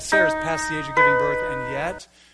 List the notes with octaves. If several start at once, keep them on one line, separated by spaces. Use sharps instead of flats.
D#4
B4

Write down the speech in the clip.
Sarah's past the age of giving birth. And yet,